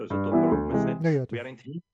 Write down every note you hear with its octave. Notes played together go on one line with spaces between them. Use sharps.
G2
E3 G3 B3 E4
D2
C3 E3 G#3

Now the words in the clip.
Also da braucht man es nicht. Naja, Während